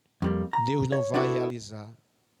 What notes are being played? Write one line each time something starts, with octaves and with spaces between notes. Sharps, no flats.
F2 G3 A#3
A#5
C#5
B3 D4 E4 F#4 G#4 A4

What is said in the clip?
Deus não vai realizar.